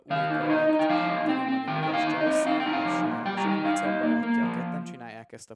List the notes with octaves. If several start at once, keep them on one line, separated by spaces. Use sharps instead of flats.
D#3 F5
D#4
C5
D#4 D#5
D#4
G5
F3 F5
D#4
C4 G5
C4
D#3 G5
D#4 G5
F5
D#4
D#5
C4
C4 F5
G5
D#4
F5
F3
A#2
G3 G5
A#5
D#4 G5
G2 F5
D#4
A#3
A#3
F3